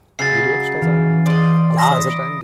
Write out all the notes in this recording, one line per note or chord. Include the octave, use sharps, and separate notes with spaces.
C#3 F#3 G#3 E5 A6 B6 C7
E3 F5
D5 D#5 C6 D#6
E5 B5 D#6 A#6
D6 D7